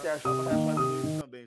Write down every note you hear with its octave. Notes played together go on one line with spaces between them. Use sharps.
C3 D#6
D#3 A#3
C3 D#6
D#3